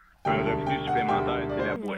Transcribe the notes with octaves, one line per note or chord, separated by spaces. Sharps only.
E1 D2 D3 G3 G5
A5
G5
F#5
E1 D2 D3 G3 G5
D5
C5